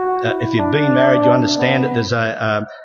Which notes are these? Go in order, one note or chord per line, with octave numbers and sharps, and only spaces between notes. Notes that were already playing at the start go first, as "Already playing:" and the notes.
Already playing: F#4
E4
D4
D4
B3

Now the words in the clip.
uh, if you've been married, you understand it. There's a,